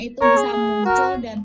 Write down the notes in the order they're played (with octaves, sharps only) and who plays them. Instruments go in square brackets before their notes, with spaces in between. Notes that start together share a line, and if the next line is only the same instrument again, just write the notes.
[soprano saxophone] A#4 [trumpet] C#5
[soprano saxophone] G#4
G#4
[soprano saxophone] F#4 [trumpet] A#4